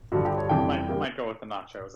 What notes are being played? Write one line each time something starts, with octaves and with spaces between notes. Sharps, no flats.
G2 D3 F3 F#4
G4
C#5
F2 C3 E3 G3 G5
G3 A#3